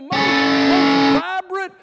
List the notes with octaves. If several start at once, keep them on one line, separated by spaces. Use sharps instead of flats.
C#4 A4